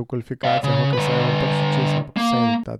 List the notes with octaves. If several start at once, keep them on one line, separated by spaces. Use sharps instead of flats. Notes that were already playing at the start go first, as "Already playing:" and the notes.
D5 F5
C#3
D3 B4
A#3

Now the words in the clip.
v kvalifikacijah, ok, saj je on prišel čez, ampak vsem ta